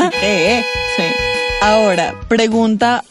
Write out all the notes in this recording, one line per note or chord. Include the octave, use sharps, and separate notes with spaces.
B4 G#5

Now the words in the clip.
¿qué Sí. Ahora, pregunta